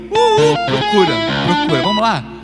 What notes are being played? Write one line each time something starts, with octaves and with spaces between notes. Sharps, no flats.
A5
D3
F5
C3
G#4
E4
C#2
D4
E4
B5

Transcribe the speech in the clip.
Uh, uh, procura, procura. Vamos lá.